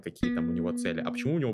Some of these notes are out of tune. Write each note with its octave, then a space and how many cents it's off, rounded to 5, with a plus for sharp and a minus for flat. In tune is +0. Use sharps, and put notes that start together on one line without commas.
B3 -35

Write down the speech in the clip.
какие там у него цели. А почему у него